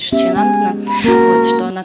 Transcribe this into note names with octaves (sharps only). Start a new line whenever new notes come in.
B3 C#4 G4 E5
G#3 G#5
B5
A#3 C#4 F#4 A#4